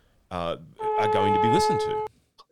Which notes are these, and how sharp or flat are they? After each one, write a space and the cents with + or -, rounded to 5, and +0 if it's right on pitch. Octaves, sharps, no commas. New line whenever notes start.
A4 -45